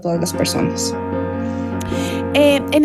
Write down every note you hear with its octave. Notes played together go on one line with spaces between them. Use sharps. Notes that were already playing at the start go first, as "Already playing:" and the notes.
F#2
F3
A#3
C#4
F#2
F3
A#3
C#4
F#2
F3
A#3
C#4
F#2